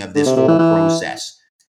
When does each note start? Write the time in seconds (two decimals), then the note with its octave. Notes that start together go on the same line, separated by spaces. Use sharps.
0.15 D3
0.26 C3
0.37 C3
0.48 E3
0.59 E3